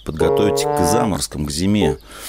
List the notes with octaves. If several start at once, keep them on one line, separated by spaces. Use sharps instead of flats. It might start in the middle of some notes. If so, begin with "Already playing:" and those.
C#3 G#4 A#4
D3
G4 A4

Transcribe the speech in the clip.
подготовить к заморозкам, к зиме,